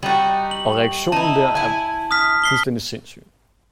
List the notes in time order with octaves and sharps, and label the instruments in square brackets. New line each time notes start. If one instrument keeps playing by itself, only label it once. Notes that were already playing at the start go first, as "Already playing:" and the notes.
[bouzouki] G3 D#4 F#4
[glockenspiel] F#7
[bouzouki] D#4 E4 [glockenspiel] A5
[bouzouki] E4 G#5
[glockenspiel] D#6 F6 B6
B6 C7 G7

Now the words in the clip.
Og reaktionen der er fuldstændig sindssyg.